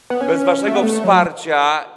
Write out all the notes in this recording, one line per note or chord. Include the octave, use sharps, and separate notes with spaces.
B3
C#4
A3
B3
A3
F#3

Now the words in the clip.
Bez waszego wsparcia